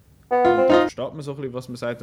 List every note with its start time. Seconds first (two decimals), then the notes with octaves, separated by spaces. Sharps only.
0.31 B3
0.45 F4
0.58 C4
0.70 D#4 F4 D#5